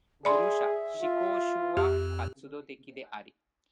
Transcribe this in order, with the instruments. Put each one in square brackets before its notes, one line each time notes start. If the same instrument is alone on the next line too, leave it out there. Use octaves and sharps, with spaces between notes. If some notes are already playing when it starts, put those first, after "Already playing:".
[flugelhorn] G#4 [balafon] D5 B5 C6 [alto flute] E5
[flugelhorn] F4
[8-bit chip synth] F2 [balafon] G4